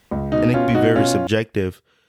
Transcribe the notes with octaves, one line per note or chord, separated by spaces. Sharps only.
C#2
B2 D#4
B2 C#4 F4
B2 D#4 F#4
B2 C#4 F4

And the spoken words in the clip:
and it can be very subjective